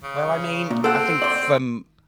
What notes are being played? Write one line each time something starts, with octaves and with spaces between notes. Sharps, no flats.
C#3
A#2
C4 A4 F#5
D5 C6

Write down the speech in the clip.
Well, I mean, I think from